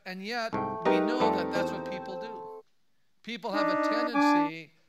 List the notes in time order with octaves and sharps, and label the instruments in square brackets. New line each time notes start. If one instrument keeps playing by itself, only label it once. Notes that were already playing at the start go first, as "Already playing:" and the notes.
[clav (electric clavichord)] C2 G#2 [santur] A3 G5
[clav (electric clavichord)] G#3 D#5 [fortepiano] D#4 G4 A#4 [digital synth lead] B4
[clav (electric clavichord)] F2 G3 A3 [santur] C4 A4 A5
[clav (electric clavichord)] E2 [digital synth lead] C5
[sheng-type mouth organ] D4 D#4
[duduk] D4 [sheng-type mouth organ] G#5 D6